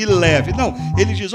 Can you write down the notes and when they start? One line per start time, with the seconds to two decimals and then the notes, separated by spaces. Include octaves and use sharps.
0.08 A#2 C#3
0.25 G1 C#3 B3
0.51 D#2
0.67 B3
0.79 D#3
0.93 F#2 C4